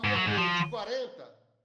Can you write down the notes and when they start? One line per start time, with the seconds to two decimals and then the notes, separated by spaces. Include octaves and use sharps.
0.04 G#2
0.15 F#3
0.26 G#2
0.38 F3